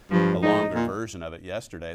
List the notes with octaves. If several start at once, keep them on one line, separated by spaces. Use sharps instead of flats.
G2 F3
G#2 D#4
A#2